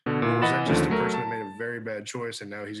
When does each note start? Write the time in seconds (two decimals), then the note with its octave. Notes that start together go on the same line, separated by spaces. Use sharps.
0.06 B2 D3
0.22 A#2 E4
0.42 E3 D#5 F#5 B5 A6 E7
0.66 D#2 D3 F3 A3 C#4
0.90 F#3 A3 A#4
1.14 A5